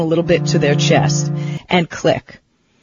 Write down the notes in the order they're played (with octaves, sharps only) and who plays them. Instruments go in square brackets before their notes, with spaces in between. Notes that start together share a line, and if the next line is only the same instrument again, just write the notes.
[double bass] D3 F3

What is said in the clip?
a little bit to their chest and click.